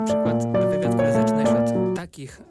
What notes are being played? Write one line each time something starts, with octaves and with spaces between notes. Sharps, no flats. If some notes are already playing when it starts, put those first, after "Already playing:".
Already playing: A3
D5
A#2
F#3 D5
A#2
C#5
A3
A#2 D5
F#3